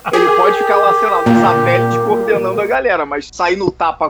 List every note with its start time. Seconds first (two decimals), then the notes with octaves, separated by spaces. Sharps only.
0.13 G4 G#4 A#4
1.26 A#2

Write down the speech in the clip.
Ele pode ficar lá, sei lá, no satélite coordenando a galera, mas sair no tapa